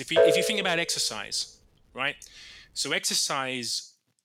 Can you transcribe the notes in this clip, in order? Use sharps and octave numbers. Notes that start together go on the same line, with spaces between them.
A4 B4 C#5 E5